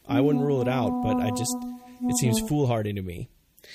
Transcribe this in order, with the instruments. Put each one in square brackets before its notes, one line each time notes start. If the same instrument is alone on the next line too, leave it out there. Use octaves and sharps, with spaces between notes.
[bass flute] C#4
B3
B3
B3
A3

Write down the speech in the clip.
I wouldn't rule it out, but I just it seems foolhardy to me.